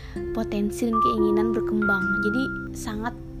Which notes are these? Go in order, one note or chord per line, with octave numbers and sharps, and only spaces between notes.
D6
F4
F6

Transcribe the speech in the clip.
potensi dan keinginan berkembang. Jadi sangat